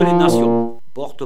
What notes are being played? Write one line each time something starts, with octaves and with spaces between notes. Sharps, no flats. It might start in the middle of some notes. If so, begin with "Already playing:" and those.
Already playing: F3
A#2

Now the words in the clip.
les nations, porte